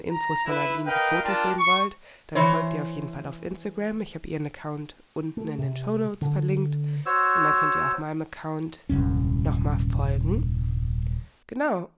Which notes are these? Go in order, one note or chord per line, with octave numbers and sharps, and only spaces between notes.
A#5
E4 B4
A#4 B4 D#5 F5 G5
D4 F4 A#4 D5 G5 A5
C#6
E3 C5 C#5
A3
C3
D3
F#4 C5 C#5 E6
D#1 C2 F#2 C#4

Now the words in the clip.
Infos von Aline die Fotos sehen wollt, dann folgt ihr auf jeden Fall auf Instagram. Ich habe ihren Account unten in den Show Notes verlinkt und dann könnt ihr auch meinem Account nochmal folgen. Genau,